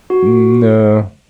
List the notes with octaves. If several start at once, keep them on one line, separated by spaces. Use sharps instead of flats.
F#4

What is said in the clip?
eine